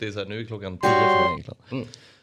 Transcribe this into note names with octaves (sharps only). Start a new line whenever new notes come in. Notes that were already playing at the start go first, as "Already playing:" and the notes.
G3 F#4 C#5 C6